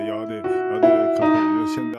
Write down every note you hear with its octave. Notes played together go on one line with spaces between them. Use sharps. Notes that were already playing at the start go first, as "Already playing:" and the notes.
Already playing: E4
F#4
E4
D#4